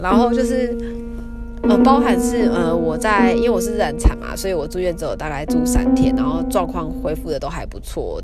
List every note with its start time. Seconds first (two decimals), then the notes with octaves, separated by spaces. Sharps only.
0.11 A#3
1.64 A#3
1.72 B3
1.81 A#3
2.03 B3
2.40 A#3
3.18 A#3
5.48 B3
5.86 C4